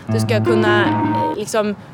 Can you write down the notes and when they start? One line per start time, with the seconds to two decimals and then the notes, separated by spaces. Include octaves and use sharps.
0.09 A2
0.28 A2
0.46 A2 F4
0.66 A2 F4
0.85 A2 D#4
1.04 A2 D#4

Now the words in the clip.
Du ska kunna eh, liksom